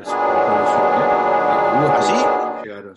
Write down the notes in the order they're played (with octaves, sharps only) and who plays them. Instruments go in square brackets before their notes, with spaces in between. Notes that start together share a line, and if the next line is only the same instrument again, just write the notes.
[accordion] A#2 D#3 F#3 B3 D4 G#4